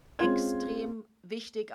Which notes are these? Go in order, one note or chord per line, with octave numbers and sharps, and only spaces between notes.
G#3 C4 C#4 F4 C6 G#6